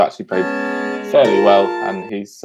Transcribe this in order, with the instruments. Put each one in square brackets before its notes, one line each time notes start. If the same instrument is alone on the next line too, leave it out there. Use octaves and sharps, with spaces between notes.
[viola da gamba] G#3 [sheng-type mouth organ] B3 C#4 A5
[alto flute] F4 [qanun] A#4 [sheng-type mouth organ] A5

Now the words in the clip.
actually played fairly well, and he's